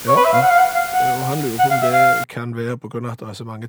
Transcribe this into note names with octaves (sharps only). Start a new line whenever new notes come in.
C#5
B4
E5
F5
F#5
F5
F#5
F5
F#5
F#5
F5
E5
F5